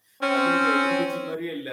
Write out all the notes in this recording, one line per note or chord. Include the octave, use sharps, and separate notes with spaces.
C4 C#4